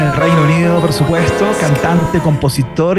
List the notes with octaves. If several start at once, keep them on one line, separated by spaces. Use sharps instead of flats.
E3 B4 C#5
E2 G3 G#3
C#3 G#3 A3 B3 C5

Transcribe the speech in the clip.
el Reino Unido, por supuesto, cantante, compositor